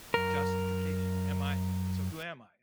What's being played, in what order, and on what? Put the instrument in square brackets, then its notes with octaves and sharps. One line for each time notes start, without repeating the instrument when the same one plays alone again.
[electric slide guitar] F#2 A#4